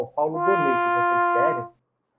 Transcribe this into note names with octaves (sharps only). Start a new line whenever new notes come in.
F4